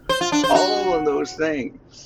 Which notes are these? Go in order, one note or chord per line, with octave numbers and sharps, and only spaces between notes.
C5
F4
D4
C5
F#4